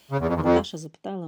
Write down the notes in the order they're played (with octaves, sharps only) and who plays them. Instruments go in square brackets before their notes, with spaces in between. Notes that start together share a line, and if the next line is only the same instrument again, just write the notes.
[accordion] C#3
E2
F2
E2
F2